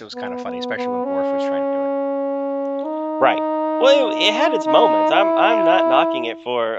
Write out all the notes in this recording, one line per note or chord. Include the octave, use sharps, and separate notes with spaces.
B3
B3
B3
C#4
D#4
D#4
E4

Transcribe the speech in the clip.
it was kind of funny, especially when Worf was trying to do it. Right. Well, it, it had its moments. I'm I'm Yeah. not knocking it for.